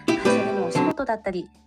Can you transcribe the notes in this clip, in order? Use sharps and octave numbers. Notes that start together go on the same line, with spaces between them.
E4 G4
A2 G3 C4 G4 B4
D3 F#3 C4